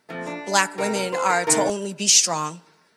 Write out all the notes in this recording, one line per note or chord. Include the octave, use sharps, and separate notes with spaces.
A#2 F3 A3 C4
D4
C3 G3 A#4
A#4
C5
A#4
C3 D#3 A3 A#4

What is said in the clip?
Black women are to only be strong.